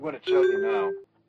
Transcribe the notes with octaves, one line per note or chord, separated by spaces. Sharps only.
F#4
G4